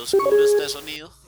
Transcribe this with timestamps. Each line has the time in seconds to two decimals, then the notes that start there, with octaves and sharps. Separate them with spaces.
0.13 G4
0.19 C#6
0.25 C#5
0.32 G#4